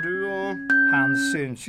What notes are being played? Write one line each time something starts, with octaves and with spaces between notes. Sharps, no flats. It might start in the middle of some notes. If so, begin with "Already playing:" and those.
Already playing: G#6
C#4
C#4
C#4 G6
C#4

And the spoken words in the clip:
du och... Han syns